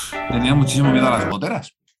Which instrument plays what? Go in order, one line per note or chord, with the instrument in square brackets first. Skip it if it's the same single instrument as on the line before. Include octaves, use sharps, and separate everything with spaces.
[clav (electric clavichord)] D4 G4 E5
[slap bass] B1
C3 F#3
[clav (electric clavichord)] E3 G#3 B3
[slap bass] F#2 [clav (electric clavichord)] D#3 E3 F#3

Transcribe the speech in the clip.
tenían muchísimo miedo a las goteras